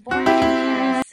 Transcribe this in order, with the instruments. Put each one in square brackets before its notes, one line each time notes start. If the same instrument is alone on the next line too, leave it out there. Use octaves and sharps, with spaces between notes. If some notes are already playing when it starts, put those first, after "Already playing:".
[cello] C4 [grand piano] F#4
[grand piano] E4 G4
E4